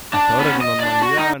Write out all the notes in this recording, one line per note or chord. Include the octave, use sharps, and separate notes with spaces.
D4
B3 C#4
D#5
D5 A5
F#4
D#4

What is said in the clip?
hasta ahora con normalidad,